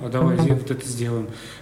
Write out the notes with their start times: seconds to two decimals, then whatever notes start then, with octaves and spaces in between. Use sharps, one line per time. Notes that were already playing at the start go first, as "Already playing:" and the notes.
0.21 E3
0.28 F3
0.39 E3
0.50 C3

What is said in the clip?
А давай вот это сделаем.